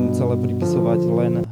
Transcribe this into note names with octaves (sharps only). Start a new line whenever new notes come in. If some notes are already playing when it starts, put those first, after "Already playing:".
Already playing: G2 B2
D3 F3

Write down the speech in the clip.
celé pripisovať len